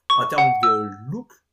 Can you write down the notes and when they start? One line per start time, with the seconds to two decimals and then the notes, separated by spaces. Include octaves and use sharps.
0.10 C#6
0.38 F#5
0.63 E6